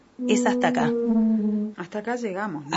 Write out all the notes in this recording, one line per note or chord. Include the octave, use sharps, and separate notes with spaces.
B3
A#3
A3
G#3